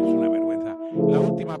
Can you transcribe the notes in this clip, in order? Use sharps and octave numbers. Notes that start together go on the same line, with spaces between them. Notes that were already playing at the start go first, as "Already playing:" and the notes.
Already playing: G3 A#3 E4
C#3 F3 A3